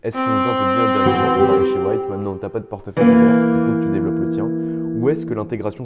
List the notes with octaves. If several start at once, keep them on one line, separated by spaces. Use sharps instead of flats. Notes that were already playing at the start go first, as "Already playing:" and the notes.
C4
E3 F#4
G4
E3 A#3